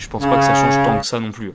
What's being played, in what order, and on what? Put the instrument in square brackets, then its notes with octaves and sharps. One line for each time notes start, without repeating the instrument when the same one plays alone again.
[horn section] C#3